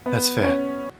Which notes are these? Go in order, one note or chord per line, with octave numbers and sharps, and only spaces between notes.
B3
C#4